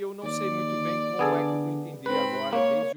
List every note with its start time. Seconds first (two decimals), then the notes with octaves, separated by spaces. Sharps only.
0.23 D#2 D5
1.19 D3 B3 G#4 A4
2.06 G#2 C4 B4 B5
2.53 A#3 C#5